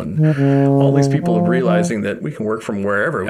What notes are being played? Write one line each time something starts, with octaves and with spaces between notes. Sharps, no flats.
D#3
C#3
F3
F3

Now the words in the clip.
and all these people of realizing that we can work from wherever.